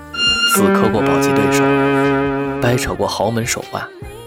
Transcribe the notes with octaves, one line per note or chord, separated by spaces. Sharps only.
F6
G3
C#3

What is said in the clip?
死磕过保级对手，掰扯过豪门手腕。